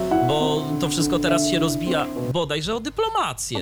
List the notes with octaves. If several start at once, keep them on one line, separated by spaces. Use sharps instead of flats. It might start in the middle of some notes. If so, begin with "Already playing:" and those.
Already playing: F#3 C4 E5
E4 F#5
C4
D3
D3
D3 E5
E4
C4
B2